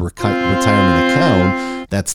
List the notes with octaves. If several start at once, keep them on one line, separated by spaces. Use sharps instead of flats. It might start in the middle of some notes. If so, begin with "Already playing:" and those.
C4 F4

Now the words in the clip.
retirement account that's